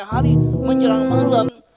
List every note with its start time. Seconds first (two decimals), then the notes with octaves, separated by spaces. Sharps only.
0.12 D#2 B2 D#3
0.53 E3 C4
1.10 A#2 E3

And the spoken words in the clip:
hari, menjelang malam,